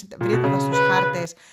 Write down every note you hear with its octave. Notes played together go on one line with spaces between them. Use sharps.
A#2
B2
C#3
B4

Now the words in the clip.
βρείτε τα στους χάρτες